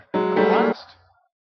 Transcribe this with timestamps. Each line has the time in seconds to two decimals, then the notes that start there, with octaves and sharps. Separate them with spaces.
0.14 F#3 G#3
0.36 G3 A3
0.53 A#3